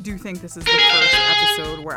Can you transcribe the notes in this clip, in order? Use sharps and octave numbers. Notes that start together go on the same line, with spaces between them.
A#4
G#4
F5
C5
G#4